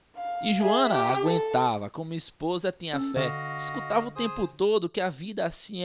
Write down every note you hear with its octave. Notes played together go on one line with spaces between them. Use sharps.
F5
G#4 E5
G4
A4
C#4 A4
D3 F#4 D#5 F5
G#4 C5 D#6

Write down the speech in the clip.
E Joana aguentava, como esposa tinha fé, escutava o tempo todo que a vida assim